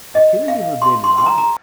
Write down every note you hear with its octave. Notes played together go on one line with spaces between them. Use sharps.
D#5
F5
C6
C6
C6
A#5
A#5